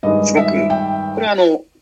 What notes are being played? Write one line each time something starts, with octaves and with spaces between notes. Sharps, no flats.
G2 D#3 G#3 D#5
E5
G5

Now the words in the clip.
すごく、これはあの、